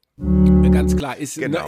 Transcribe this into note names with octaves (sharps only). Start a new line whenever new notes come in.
D2 F#3